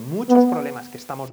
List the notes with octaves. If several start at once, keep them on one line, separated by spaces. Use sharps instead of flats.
B3